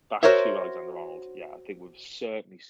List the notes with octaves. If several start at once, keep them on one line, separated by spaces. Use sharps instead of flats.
F#4 A#4 C5 C#5 E5